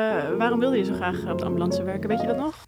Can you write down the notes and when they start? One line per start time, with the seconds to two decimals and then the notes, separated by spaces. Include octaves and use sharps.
0.10 F2 A4
0.30 C3 F3 A#4
0.50 F2 A#4
0.71 C3 F3
0.91 F#2
1.11 C#3 F3 A3
1.30 F#2 C5
1.51 C#3 F3 A3
1.70 F#2 C#5
1.90 D#3 A3
2.10 F#2 F5
2.20 D#5
2.27 C#5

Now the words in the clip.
waarom wilde je zo graag op de ambulance werken? Weet je dat nog?